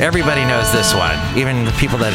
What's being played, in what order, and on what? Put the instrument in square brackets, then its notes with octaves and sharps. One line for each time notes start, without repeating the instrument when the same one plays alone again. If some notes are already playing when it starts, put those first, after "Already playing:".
[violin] A3 F#6